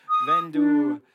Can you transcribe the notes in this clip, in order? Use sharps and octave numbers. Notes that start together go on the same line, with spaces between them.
D#6
D4